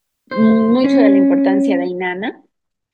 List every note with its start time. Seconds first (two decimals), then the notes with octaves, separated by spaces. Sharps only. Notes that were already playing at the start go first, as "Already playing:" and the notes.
0.31 C5
0.84 C#4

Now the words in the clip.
mucho de la importancia de Inanna.